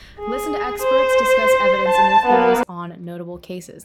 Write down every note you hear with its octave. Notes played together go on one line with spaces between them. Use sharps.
G#4
C5
A5
A#3 B3